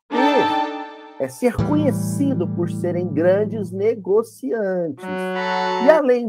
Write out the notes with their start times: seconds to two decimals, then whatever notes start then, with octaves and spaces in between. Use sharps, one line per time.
0.12 D4 D#4 A4 G5 A5
1.58 A2 E3 G3
5.00 F#3
5.35 F#4 A4 A#5 B5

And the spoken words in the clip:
ter, é, ser conhecido por serem grandes negociantes. E, além